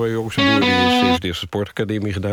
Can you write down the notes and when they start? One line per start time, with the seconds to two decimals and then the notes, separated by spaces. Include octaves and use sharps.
0.38 C#4
0.62 B3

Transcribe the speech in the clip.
Mijn jongste broer die is, heeft de eerste sportacademie gedaan.